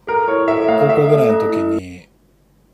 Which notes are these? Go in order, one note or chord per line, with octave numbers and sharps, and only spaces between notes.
A4 A#4
E4 C#5
A4 E5
A3 F5
A4 E5
A4
A3
E4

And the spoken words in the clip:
高校ぐらいの時に